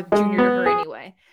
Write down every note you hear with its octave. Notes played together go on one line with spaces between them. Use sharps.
G#3
B3
G#4